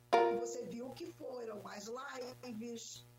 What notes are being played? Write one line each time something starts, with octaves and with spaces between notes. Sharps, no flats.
F4 A#4